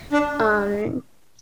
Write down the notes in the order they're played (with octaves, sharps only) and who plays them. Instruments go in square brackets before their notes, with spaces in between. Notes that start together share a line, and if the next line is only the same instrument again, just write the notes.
[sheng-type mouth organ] D4